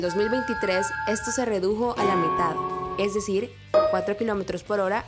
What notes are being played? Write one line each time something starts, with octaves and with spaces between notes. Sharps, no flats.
A5 F6 G6 G#6
F2 C#3 F#3 C#6
D#5